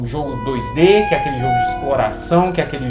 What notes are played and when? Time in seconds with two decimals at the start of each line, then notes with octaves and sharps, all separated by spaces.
0.18 B1 B2 F#3 B4
0.78 G#5
1.37 G#2 F3 B3 F4 F#5
1.67 B4
1.98 A#4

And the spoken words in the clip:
no jogo 2D, que é aquele jogo de exploração, que é aquele